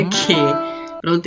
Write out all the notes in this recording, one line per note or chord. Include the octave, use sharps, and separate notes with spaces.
G3
D4
E4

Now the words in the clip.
Uhum. Que é, pronto,